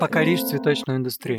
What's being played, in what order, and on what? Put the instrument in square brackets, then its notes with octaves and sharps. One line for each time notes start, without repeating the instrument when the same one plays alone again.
[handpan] A3 A#3 C4 B4 C5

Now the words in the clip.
Пока покоришь цветочную индустрию.